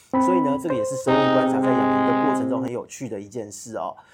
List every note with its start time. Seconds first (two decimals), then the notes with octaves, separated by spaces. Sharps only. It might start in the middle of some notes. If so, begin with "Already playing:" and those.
0.14 C4 B5
0.70 C5
1.07 C3 D#4 G#4
1.63 G#3